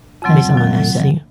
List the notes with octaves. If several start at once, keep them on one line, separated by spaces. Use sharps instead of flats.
F2 C#3 F#3 C4
D#3 F#3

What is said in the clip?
没什么男性。